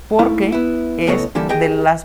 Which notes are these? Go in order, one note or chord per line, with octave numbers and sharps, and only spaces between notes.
G#2 A3 E4 F5
B3 E4
A2 C#3 B3 A4 C#5 D#5
D3 E3 G3 A#3 G4 A4
G4 G#4 D#5 G5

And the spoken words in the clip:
porque es de las